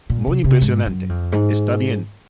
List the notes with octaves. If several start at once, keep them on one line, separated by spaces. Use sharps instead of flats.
A#2
C3
C3
G#2
F#2
F2
G#2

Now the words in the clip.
Muy impresionante. Está bien.